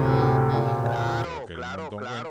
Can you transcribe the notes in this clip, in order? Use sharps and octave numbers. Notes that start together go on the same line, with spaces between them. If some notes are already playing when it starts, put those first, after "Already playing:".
Already playing: D2 A2 C3
C3
A#2
A#2